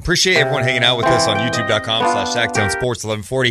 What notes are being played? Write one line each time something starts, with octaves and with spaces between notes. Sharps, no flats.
C3
E3 C4
G5
D#5
B3 D4 F4
G4 A#4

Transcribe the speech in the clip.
Appreciate everyone hanging out with us on youtube.com slash Sactown Sports 1140.